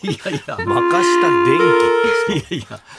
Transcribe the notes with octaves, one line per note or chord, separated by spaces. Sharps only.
F4
A4 A#4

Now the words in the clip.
いやいや。任した電気って。いやいや、